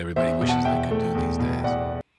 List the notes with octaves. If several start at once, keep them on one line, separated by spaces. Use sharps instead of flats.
E2 C5 E5
B2
F#5 A5
E2 E5 G5
A3
E2
B2
E2 D5 F#5